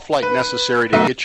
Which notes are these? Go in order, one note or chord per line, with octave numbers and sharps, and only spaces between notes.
B4
B1 A3 E5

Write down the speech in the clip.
flight necessary to get